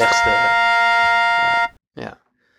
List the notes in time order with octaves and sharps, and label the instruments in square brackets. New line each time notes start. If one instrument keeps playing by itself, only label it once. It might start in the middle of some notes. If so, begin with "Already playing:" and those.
[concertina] F5 A#5